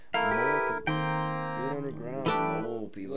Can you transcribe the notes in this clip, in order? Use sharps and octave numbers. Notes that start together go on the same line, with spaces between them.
A3 E4 A#4 F5
G4 B4
D#3 A#3 C4 G5 A#5 C6
E3 A3 D4 G4 A4 B4 G5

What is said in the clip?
mole people being underground. Mole people.